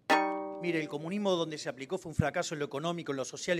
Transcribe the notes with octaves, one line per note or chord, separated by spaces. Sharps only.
G3 D#4 A4 C#6